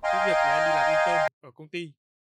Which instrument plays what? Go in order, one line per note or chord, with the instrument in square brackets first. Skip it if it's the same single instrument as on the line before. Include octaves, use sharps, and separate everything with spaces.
[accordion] D#5 F5 G5 G#5 A#5 C6